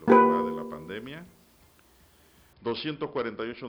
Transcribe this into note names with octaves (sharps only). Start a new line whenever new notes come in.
A#3 G4 B4